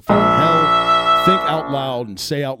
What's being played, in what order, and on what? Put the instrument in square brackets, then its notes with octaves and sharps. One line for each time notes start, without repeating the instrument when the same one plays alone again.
[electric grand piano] A#1 [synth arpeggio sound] G#3 [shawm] E5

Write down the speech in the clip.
fucking hell. Think out loud and say out